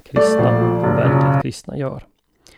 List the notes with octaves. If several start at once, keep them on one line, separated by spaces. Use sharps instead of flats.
A3 D5
A#1
F3
F#1
C#3